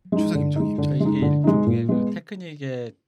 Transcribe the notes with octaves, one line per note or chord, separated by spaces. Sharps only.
G#3 D#4
D3
G#3 D#4
D3
G#3
D#4
D3
G#3 D#4
A#2
G#3 B3